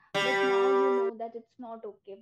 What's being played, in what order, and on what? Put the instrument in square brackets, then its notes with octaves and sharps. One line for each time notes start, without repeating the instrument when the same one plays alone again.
[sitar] G3